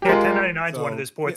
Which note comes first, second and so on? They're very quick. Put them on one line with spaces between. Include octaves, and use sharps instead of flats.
G4 A#4 G#3 F4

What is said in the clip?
Yeah, 1099 is one of those ports yeah.